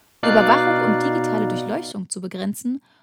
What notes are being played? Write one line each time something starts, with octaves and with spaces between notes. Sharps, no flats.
B2 D#4 D5 F5 F#6 C7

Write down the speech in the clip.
Überwachung und digitale Durchleuchtung zu begrenzen